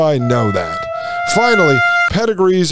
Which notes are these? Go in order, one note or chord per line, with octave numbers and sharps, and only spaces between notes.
E5
F5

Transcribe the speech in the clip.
I know that. Finally, pedigrees